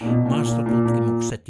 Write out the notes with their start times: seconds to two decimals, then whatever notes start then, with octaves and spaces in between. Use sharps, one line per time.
0.01 A#2
0.06 B2
0.26 A#2
0.46 A#2
0.66 A#2
0.85 A#2